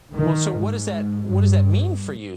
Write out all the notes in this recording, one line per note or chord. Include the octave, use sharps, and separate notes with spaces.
D#3
G#2
G2